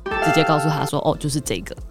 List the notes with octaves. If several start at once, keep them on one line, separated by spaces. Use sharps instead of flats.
G4
A4
A5
F5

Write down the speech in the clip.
直接告诉他说，哦，就是这个。